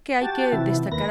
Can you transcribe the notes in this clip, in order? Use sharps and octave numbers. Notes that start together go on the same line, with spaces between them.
F#4 G4 A5
C3 E3 E4
D#2 A#3 B4 A#6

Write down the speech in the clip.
que hay que destacar